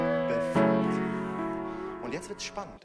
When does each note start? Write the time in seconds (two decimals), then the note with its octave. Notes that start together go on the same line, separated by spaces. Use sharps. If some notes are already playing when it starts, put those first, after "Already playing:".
Already playing: E3 B3 E4 C#5
0.55 C#3 F#3 A3 E4 C#5
0.83 F#4
1.11 F#4
1.39 E4